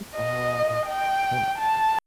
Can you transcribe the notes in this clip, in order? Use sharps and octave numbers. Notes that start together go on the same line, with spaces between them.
D#5
G5
A5